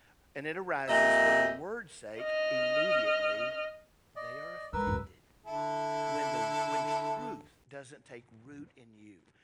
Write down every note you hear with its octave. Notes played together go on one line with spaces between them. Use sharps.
F2 A#2 G4 D#5 E5
D#5 F6
D5 D#5
G#3 A#4 B4 E6
C#2 F#2
D3 E4 A4